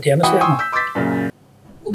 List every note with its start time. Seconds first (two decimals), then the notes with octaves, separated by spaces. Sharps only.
0.23 E3 F#4 F#5 G5 B5 D#6
0.41 G5 G#5 C6 C#6 D#6 E6
0.59 E6 G6 B6
0.72 C6 D6 E6 G6 A6 B6
0.95 F#2 A#2 C#3